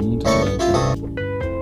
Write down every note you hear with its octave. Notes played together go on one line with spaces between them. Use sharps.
A2 D3 A3 A#3 B5 C#6
B3
E4 F4 G4
G2 C3 A3 D#6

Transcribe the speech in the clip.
muita atividade já.